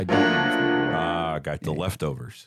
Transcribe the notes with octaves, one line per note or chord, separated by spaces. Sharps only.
F3 F#3 A3 A#3 D4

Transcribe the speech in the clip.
I don't use the other way. Ah, got the leftovers.